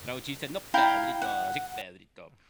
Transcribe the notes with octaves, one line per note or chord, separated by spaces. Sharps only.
E4 F5 G5 A#5
F#5